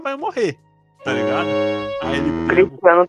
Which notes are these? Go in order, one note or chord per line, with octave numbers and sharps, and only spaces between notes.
G#2 C#5
E2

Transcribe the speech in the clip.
vai morrer, tá ligado? Aí ele o pega. Cristiano